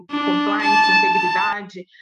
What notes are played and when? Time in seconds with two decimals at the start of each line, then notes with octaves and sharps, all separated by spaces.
0.11 D4
0.61 A5
1.12 A5